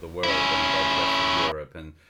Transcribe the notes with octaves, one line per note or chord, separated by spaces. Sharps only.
C#4 E4